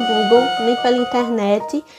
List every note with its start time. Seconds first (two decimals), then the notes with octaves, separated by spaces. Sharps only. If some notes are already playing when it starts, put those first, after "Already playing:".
Already playing: F#5